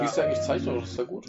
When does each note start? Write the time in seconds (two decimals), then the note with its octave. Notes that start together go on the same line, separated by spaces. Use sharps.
0.13 C#5
0.19 F#2 D#3 A#3 C#4 F4 D#5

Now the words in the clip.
Wie ist der eigentlich zeichnet? Ist der gut?